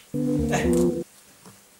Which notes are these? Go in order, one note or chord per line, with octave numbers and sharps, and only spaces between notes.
D3 B3
D2 A#3
F3 B3